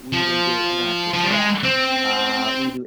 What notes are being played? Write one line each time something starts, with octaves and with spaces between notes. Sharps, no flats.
F3
F3
G3
G#3
C4